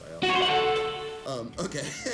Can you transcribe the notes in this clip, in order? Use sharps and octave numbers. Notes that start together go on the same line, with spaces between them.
F#4
C#5
C5
F#5
A4